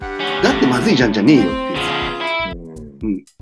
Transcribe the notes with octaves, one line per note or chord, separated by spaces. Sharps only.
G2 G4 F#5
D2 C#4
A2
C4
C#3 B3 F4 G#4
E4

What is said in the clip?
だってまずいじゃんじゃねえよっていうさ。うん。